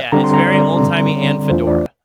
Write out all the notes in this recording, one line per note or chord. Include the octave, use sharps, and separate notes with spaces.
D3 G3 C4 A#5
C6
A#5
D5
E2 E3 A3 D4 F4 C5
D5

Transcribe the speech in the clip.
yeah, It's very old timey and fedora.